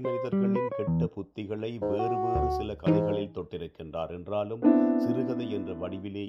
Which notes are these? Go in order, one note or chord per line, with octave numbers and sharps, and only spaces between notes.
C5
G3
B4
C#5
E2
G#2
F#4
D2
G#2 E3 D#4
B3 C4 D4 E4